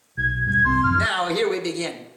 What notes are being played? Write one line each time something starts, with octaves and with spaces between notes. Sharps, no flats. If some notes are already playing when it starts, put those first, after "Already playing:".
B1 G#6
D#1 G2 G#6
C2 C4 C6
A1 F#2 F3 F6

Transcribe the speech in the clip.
Now, here we begin.